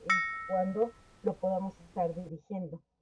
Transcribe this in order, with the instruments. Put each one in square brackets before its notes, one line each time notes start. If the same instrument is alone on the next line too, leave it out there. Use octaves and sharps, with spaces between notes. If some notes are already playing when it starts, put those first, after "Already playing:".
[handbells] E6 A#6 C#7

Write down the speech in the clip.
y cuando lo podamos estar dirigiendo.